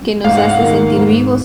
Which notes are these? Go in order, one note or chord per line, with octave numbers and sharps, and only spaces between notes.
G#2 F5
F#5
F5
D#3 A#3
G#2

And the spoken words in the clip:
que nos hace sentir vivos